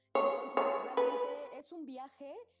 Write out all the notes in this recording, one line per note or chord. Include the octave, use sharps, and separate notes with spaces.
C#5
C#5
B4